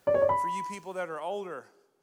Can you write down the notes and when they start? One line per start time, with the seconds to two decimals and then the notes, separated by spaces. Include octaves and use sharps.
0.07 D5
0.14 C#5
0.22 D5
0.29 B5